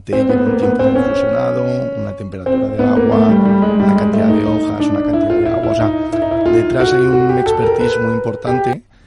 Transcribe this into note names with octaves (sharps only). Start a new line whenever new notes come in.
C4
B3
A#3
B3
C4
C#4
C4
B3
A#3
A3
G3
G3
G#3
G3
G#3
A3
D#4
D#4
D4
E4
F4
E4
E4
D#4
E4
D#4
E4
F4
F#4
F#4
G4
A4
A#4
B4
G4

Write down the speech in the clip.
té lleva un tiempo de infusionado, una temperatura de agua, una cantidad de hojas, una cantidad de agua. O sea, detrás hay un expertise muy importante